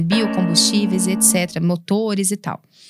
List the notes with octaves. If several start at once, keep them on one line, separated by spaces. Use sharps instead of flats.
A3 C#4 D4 A#4 C#5 D#5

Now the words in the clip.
biocombustíveis, etc., motores e tal.